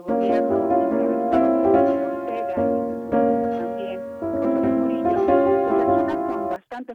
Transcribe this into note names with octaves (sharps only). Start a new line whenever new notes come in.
A#3 C#4
C#4 F4
E4 G4
C#4 F4
A#3 C#4
C4 E4
G4
C#4 F4
A#3 C#4
A#3 C#4
E4
C#4
C4 E4
C4 E4
F4
G4
C#4 F4
G4
E4 G4
C#4 F4